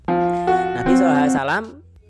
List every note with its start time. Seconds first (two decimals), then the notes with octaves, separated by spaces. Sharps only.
0.08 F3
0.47 F#4
0.86 C4